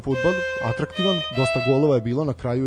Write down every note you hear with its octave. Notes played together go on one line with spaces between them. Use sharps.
C5
D#5
E5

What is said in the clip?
futbal, atraktivan, dosta golova je bilo, na kraju